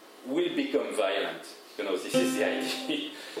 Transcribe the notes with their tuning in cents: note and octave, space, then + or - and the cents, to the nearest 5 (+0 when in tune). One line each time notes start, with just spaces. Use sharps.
C4 -5